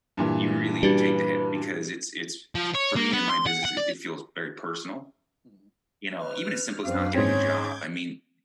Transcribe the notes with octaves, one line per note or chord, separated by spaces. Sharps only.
G2 A#2 E3
G3 D4 F#4 G4 B4
F3
C#5
A#3
B3
C6
F#5
F#5
D5
B4 F6
F#2 C4 D4 B4 F5
G#2 C4 C#4 C#5 D6 G6 G#6